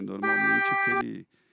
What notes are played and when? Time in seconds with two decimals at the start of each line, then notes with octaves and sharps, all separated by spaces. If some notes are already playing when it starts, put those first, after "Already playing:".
0.23 G4 G5